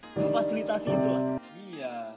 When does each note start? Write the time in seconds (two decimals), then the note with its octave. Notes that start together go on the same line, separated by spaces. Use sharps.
0.16 D#3 G3 D4 D5
0.87 C3 G3 C4 D5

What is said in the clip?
memfasilitasi itu lah Iya.